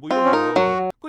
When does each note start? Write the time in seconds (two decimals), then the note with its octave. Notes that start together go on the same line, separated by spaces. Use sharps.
0.11 C4 F4
0.25 C#4
0.33 D#4 A#4
0.56 F#3 F#4